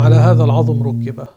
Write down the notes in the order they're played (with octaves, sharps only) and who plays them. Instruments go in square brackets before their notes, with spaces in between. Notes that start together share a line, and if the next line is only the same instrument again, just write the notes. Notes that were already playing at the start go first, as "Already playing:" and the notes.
Already playing: [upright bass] A#2